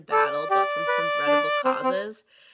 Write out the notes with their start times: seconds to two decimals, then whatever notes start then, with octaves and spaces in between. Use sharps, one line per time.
0.11 A4 D5
0.50 G4 D5
0.88 B4
1.27 D4
1.64 C4 C5
1.83 C4